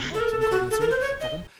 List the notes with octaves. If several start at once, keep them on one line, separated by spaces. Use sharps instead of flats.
A4
A#4
A4
A4
F#4
A4
A#4
C5
C#5
D#5